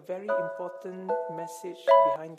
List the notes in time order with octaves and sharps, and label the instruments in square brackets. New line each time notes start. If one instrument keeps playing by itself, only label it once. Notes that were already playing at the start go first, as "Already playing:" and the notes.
[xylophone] C#5 E5 B5 D#6 F#6
B4 E5 A5
C#5 E5 B5